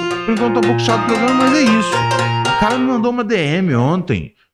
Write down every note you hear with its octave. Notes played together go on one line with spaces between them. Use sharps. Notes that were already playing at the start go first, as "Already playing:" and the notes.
Already playing: F4
F3
A#2
A#2
F3 D#4
C4
F3
D#4
F3
C5
F3 C5
A#2 A#4
C5
A#2 A#4
C3 A#4
C3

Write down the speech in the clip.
Por enquanto tá um pouco chato o programa, mas é isso. Um cara me mandou uma DM ontem.